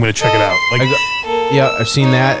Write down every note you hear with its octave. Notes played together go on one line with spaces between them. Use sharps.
A4 D#5
C6 C7
B5 E7
A#3 A4
E6
D#4 C#5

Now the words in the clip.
going to check it out. Like I got, yeah, I've seen that,